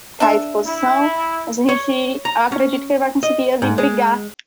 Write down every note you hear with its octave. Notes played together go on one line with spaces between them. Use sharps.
D4 A4 E5
E4
C#5
A#5
C#4
D#5
G#2
G#3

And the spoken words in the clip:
caiu de posição, mas a gente, eu acredito que ele vai conseguir ali brigar